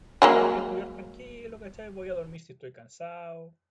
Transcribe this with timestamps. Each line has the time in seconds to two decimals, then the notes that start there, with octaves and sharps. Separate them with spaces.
0.22 F#3 G#3 A#3